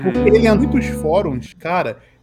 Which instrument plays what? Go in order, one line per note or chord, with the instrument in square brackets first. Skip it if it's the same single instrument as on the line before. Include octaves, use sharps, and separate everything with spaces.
[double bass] D2 [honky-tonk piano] B3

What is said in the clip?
porque ele é muitos fóruns, cara.